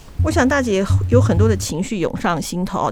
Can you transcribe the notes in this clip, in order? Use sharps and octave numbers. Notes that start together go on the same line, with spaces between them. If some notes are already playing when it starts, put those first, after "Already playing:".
F2
F#2
G#2
F#2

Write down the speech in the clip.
我想大姐有很多的情绪涌上心头。